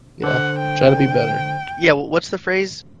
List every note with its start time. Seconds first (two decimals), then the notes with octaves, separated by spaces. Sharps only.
0.23 D3 C5 F#5
0.59 G5